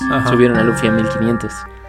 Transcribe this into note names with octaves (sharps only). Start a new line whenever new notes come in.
C4 D6 G#6 A6
C#2 F3 F#3 C5 G#5 F6 A#6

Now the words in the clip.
Ajá. Subieron a Luffy a 1500.